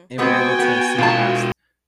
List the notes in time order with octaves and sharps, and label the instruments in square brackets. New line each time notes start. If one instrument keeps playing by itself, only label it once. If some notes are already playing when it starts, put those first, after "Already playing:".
[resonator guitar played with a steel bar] G#3 B3 C4 [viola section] F#4 G5 G#5
[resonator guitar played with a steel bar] B3
[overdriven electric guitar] B2 E3 [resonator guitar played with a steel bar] F4 A5